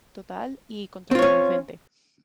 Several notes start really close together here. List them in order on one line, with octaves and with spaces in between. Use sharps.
C4 F4 C#5 C#4